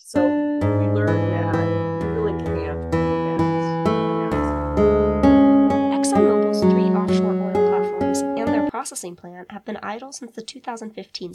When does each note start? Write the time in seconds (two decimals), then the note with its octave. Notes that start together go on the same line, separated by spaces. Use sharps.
0.16 D4
0.61 G#2
1.07 E3
1.53 E3
2.01 E2
2.46 E2
2.92 E3
3.39 E3
3.86 A3
4.31 D2
4.77 G#3
5.23 C#4
5.70 C#4
6.15 G#3
6.62 F#3
7.08 F#3
7.55 G#4
8.01 C#4
8.47 D4